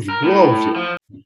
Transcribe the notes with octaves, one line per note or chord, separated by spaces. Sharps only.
A#4
A2
F3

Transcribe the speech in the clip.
w głowie